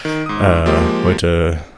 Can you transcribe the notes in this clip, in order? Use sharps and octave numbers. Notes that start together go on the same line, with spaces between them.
D#3
G#2 D#6
F3 G#3 A#3 G4